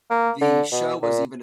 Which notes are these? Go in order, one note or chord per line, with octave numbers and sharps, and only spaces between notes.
A#3
D3
B2
A#2